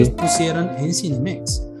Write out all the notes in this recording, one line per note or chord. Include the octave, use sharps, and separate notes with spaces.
C#4 E4 F4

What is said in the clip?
Los pusieron en Cinemex.